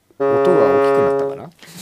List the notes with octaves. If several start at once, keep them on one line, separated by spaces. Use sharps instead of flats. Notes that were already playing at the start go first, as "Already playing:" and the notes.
C#3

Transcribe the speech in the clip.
音が大きくなったかな、こ